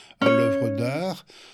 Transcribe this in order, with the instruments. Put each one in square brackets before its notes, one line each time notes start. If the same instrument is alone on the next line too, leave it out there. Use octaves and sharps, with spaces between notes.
[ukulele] C#4 C#5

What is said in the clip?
à l'œuvre d'art.